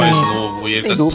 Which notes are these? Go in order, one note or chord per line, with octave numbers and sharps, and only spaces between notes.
G#5
C#6
A#5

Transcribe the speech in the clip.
mais novo, e ele Sem tá dúvida.